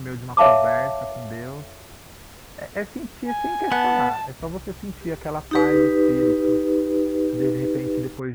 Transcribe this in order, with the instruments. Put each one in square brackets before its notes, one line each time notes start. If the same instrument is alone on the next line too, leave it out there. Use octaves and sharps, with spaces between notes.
[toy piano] C#5 E5 F5 A5 D6
[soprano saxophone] G#5
[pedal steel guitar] B3 [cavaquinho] F#5 [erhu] A5
[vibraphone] D#4 G4 B4